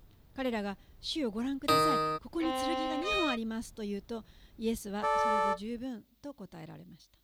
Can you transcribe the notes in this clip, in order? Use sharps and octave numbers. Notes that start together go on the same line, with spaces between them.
D#3
C4
D#5
A4 D5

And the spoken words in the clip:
彼らが「主をご覧ください。ここに剣が2本あります」と言うと イエスはそれで十分と答えられました。